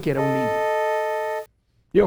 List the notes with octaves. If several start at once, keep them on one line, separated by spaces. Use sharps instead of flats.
A4 D#5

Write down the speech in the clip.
que era un niño. Yo